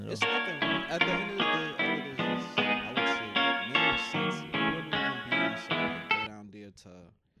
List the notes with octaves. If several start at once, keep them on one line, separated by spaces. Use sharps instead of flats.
A#3 D4 F#4 A#4 C#5
D3 F#3 A3 C#4 E4
F3 G#3 C#4 F4 A#4
A#3 D#4 G#4 C#5
G3 B3 E4
F3 G#3 B3 D4
G#3 B3 D#4 G#4
A#3 C#4 F4 A#4
A#3 C#4 F4 A#4 C#5
A#3 C#4 F4 A4 C#5
D#3 F#3 A#3
C#3 E3 A3 C#4
G#3 C#4 F#4
F3 A3 C#4 E4
E3 G#3 B3 E4
A4